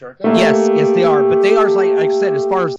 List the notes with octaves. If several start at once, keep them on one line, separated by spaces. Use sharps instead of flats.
A3 A#3 G4